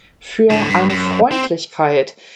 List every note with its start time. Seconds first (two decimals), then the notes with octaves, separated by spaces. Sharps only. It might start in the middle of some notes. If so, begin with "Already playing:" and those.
0.50 A2 D3
0.69 G2
0.90 F#2
1.32 C4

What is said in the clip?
für eine Freundlichkeit.